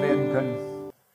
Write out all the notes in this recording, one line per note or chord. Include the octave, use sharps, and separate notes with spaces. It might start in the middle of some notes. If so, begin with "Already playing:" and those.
Already playing: G3 D4
D3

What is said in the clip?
werden können.